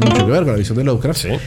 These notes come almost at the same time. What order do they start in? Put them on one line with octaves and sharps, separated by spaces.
A3 D4 F4 B3 F#4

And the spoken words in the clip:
mucho que ver con la visión de Lovecraft, Sí.